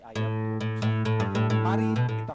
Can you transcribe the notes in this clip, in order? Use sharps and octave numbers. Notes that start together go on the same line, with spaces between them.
A2
A2
A2
A2
G2
A2
A2
B2
A2